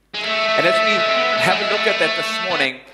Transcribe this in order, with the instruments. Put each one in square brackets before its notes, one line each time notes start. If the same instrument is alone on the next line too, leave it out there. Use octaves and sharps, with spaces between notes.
[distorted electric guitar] G#3
[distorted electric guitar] A3 [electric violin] E5
[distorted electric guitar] A3
A3
G#3
C4
B3
G#3
A3
A3
G#3
B3
A3
B3